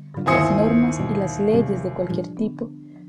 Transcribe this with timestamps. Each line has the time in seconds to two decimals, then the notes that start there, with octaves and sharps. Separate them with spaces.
0.26 D#2 E4 C5 G#5 D#6 C#7